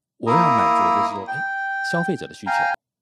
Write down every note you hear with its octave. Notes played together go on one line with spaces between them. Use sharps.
A#3 E4 A#5 D#6
G5
F5 G5 G#5 A#5